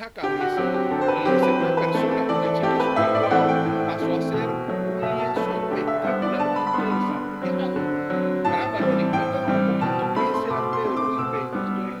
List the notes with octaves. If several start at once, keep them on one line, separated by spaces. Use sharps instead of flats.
D3 G4
F#4
F#3 C4 G4
G4
D3 A4
C5
B4
F#3 C4 G4
B4
E3 C5
B4
A3 C4 A4
A4
E3 D5
A4
A3 C4 G4
B4
A2 E5
D5
G5
E3 A3 C4 F#5
G5
A2
E3 A3 C4
B2
F#3 A3
B2 E5
A5
F#3 A3 B4
A4
D3 G4
E5
G3 B3 C5
D5
D3 A5
B5
B5
G3 B3 C6
B5
D3
F#3 C4
D3
F#3 C4
A2 A5
E3 G3 C4
A2 G5
E3 G3 C4
B2 A5
A3 C4 B5
C6
B2 D6
C6
A3 C4
D6
B2 E6
G3 B3